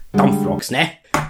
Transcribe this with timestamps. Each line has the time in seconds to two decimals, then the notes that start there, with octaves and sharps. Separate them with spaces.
0.14 D3 G3 G#3